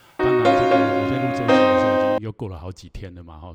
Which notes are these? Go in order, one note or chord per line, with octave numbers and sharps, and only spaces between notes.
D#4 F#4
C#4 F4
C#4 F4
C4 D#4